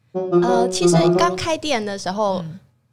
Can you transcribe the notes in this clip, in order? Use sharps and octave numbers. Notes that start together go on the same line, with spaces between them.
F#3
F3
F#3
F3
E3
F3
F#3